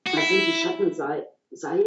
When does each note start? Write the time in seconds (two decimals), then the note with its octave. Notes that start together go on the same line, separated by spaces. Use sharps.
0.07 F#4
0.17 E4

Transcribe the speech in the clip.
Das sind die Schattenseiten